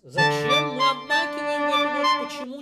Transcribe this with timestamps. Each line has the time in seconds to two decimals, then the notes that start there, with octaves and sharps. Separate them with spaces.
0.18 D3 A5
0.49 D6
0.80 C6
1.11 D4 A5
1.72 D6
2.03 C6